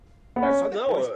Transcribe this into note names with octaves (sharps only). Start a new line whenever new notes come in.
B3
C#4